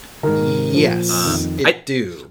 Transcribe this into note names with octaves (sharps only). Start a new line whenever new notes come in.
G#2 D#3 A#4
A#2 F3
F2 D#3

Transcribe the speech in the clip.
Yes, it Um, I- do.